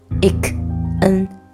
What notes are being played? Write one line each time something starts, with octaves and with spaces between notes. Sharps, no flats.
A1 E2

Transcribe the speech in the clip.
ik een